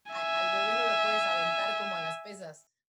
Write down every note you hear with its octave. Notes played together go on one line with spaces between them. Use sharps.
E5 G#5